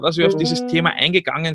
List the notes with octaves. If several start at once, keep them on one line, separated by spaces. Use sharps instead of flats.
G3
D#3
B3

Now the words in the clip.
dass wir auf dieses Thema eingegangen